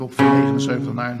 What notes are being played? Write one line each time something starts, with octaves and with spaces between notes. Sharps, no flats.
C#3